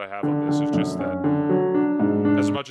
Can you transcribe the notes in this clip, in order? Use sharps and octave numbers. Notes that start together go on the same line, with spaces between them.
D3
D3
F#2
C#4
D3
F#3
D4
G#2
D4